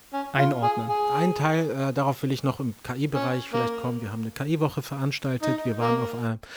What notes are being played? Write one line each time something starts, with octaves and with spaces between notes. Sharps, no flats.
C#4
F4
G#4
G#4
C#4
A#3
D#4
A#3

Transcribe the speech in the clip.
einordnen? Ein Teil, äh, darauf will ich noch im KI-Bereich vielleicht kommen. Wir haben eine KI-Woche veranstaltet. Wir waren auf einem,